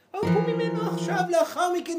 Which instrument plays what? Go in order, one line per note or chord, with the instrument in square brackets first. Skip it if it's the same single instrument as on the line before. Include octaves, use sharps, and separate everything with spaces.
[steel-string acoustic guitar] E3 F3 A#4